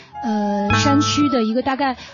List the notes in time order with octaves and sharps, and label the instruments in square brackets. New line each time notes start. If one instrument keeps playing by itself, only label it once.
[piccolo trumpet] G#5
[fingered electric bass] G#2 [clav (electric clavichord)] A3 G#5 [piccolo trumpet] E6